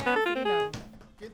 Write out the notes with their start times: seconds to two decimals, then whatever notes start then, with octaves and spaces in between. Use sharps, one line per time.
0.06 B3
0.16 A4
0.26 F4
0.35 C4
0.45 G#4